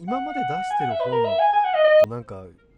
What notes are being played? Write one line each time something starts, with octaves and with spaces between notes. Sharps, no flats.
F#5
F#5
G#5
F#5
E5
B4
A#4
E5
G#5
G#5
F#5
D#5
D#5